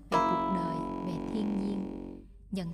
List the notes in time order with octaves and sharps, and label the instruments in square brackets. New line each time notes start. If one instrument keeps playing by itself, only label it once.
[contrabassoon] F#1 [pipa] A#3 E4